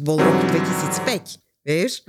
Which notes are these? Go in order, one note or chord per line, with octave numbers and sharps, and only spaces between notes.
G#2 D3 E3 F#3 G3 C4